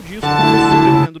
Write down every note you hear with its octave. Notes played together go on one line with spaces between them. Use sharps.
D3 A5
A3 E4
D3
A3 E4
C#3